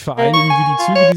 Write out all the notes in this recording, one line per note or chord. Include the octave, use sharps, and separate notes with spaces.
A#3
C#6
G#5
F4
C#5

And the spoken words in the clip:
vereinigen wie die Züge, die